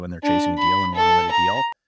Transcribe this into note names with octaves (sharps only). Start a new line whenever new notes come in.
D4
B5
A4
A#5